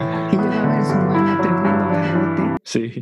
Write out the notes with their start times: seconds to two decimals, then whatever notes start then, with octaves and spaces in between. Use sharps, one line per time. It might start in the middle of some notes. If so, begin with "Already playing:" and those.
Already playing: A2 E3
0.14 A2
0.39 B3
0.64 D3
0.89 G2
1.15 E4
1.39 F#3
1.65 G2
1.90 D4
2.15 E3
2.41 C3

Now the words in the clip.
que llevaba en su mano tremendo garrote,